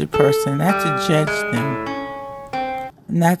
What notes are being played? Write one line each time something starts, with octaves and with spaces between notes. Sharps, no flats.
A4
G3
G#3
A2
C#4
C4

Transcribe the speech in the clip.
a person, not to judge them, not